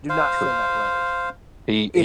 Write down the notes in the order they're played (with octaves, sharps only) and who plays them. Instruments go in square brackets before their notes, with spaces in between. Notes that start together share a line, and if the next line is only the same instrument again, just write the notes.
[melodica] C5 F5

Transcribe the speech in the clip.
Do not True. send that letter. He If